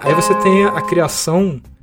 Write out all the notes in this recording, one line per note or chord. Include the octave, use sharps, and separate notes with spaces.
G#3 C5